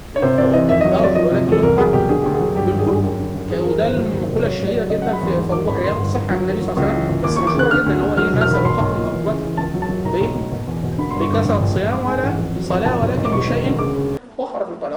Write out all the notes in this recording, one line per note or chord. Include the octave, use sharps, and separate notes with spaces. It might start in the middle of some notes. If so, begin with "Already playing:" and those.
C#5
C3 C5
C3 D5
E3 D#5
F2 E5
D#5
F#3
C#5
F#3 D5
F3 D#5
C3
E2 A4
C2 A#4
F#3 G#4
B2 G4
D3 G#4
D2 G4
G#4
F#3
G2 G4
G#1
G#4
G2
F#2 G4
D3
F#2
E3 G#4
E3 A#4
G#1 C5
F#3
D#2
F1
F#3 C#5
A2
D5
F#3
C#3 D#5
F#5
F#3
B5
E2 C6
G#2
D#3 D6
A1 B5
G1 C6
G1
G1
F#3
D#3
F#3
C#2
E3
C#2
D#2 D6
E3 C#6
D6
C#3 F#6
D3 F6
D2
D2
F#3 F6
E1
F6
D#3 B5
B1 C6
B1
A#2
E3
C#3
E3
C#2 A5
F#3
A5
F#3
B1 A#5
B1
A2
B2
E2
B2
D3 B5
C6
G2
C#6
G1 D6
A#1
A#1
A#1
G#2 D6
G#2 G#5
A1 F#5
F2
F#3
F2
B1 A5
B1
B1
D6
E1 C#6
D#3
D2
C#3 D6
C#3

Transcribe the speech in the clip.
بالأرجل ولكن يقطع بالقلوب. وده المقولة الشهيرة جدا في أبو بكر. هي لا تصح عن النبي صلى الله عليه وسلم بس مشهورة جدا إن هو إيه؟ ما سبقكم أبو بكر بكثرة صيام ولا صلاة ولكن بشيء اخر في الطريق.